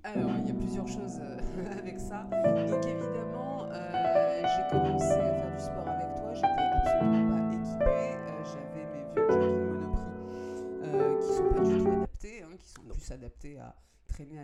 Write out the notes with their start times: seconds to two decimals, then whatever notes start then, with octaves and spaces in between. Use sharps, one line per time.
0.15 C2 B2 F#3 A3
2.32 E5
2.44 A2 E3 A3 D5
2.72 C5
3.01 B4
3.94 F#5
4.04 E5
4.15 D5
4.44 F#5
4.72 E2 D3 G3 F#5
5.01 E5
5.10 D5
5.20 E5
5.87 F#5
6.43 G5
6.58 F#5
6.72 F#5
6.86 E5
7.00 A2 E3 A3
7.81 D5
7.86 C5
9.17 A4
9.29 F#2 F#3 A3 B4
10.93 G4
11.00 A4
11.29 G4
11.37 F#4
11.45 G4
11.57 F#2 F#3 A3 F#4
11.86 G4